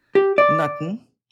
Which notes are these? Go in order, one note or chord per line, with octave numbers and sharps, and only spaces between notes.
G4
D5